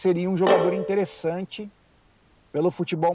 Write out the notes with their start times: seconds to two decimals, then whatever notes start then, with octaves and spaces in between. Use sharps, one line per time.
0.47 A4 C5 D5